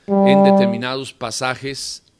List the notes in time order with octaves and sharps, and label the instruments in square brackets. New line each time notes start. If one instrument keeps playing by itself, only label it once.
[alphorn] G3